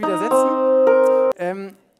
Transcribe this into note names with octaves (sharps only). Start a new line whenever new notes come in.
D#4
C4
A#4